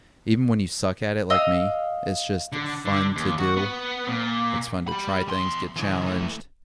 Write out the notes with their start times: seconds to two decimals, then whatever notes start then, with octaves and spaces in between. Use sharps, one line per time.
1.30 D#5 F5 E6
2.52 D3
2.85 D3
3.16 D#2
3.38 F#4
3.57 B3
4.08 A#2
4.88 G4 B5
5.28 E2 C6
5.76 C#3 E3
6.06 E3 A3